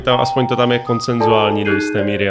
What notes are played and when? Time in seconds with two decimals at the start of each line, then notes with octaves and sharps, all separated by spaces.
0.10 G5 A#5
0.87 D#6
1.20 F4 A4 D5 G#5 A5 B5
1.65 D#4 G#4 F#6 G6 C7 D#7
1.98 C5 D5